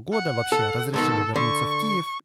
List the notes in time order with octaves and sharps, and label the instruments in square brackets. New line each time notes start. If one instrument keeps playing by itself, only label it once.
[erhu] F#5
[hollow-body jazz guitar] A4
[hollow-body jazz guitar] G#2 B2 D#3 [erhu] A4
[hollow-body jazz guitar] D3 [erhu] C#6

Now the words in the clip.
года вообще разрешили вернуться в Киев